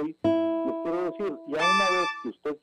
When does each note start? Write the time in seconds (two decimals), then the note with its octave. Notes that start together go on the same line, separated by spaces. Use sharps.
0.24 E4
1.59 A5 D6